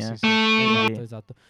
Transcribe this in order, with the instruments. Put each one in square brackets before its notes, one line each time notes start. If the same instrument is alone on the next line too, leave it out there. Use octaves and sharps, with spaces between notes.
[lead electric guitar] A3